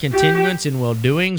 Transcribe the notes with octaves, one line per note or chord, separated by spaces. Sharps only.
G4